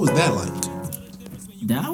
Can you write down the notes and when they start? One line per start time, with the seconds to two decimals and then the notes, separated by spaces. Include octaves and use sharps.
0.07 F#2 C#3 F3 B4 B5